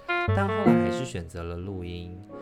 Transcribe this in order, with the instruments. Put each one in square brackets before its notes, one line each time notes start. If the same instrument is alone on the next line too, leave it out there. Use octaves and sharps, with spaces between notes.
[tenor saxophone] F4
[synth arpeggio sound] G2 [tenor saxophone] A3
[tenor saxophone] G3
A3
[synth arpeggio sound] E3 A#3 F4 [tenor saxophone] F3